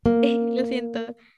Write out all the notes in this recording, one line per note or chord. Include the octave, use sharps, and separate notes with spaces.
A#3